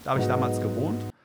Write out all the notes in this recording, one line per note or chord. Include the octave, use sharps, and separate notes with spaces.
G#2 F#3 B3 D#4 F#4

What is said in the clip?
Da habe ich damals gewohnt.